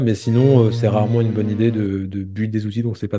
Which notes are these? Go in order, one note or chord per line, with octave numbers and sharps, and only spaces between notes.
A#2 A#4 A#5
B4 B5